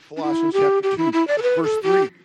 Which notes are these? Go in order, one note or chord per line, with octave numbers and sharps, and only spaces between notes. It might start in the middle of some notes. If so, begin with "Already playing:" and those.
D4
E4
G4
G4
E4
E4
D5
A4
B4
A4
G4